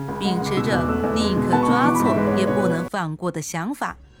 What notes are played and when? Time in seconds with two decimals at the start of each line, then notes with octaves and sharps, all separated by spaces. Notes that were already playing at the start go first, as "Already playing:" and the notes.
Already playing: C#3
0.08 C#2
0.24 G#3 F#5
0.35 F#5
0.41 C#2 D6
0.57 B2 E6
0.73 E2 F#6
0.88 A3 E6
1.04 E2
1.21 G#3
1.36 B2
1.53 B3 A5
1.63 C#6
1.68 B2
1.73 C#6
1.83 E3 D6
1.95 B5
2.00 G#2
2.06 E5
2.16 G#3 B4
2.27 C#5
2.32 B3 B4
2.47 B2 C#5
2.59 B4
2.70 C#5